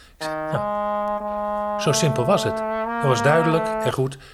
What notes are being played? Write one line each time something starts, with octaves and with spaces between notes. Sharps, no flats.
D#3
G#3
G#3
A3
A#3
A3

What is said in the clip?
Ik zei, nou, zo simpel was het. Dat was duidelijk en goed.